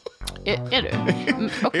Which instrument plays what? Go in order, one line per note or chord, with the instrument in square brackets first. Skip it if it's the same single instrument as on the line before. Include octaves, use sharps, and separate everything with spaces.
[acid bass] F#1
B2
D#2
[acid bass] A#2 [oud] F#3 B3 D4
[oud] D#2 [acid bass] C4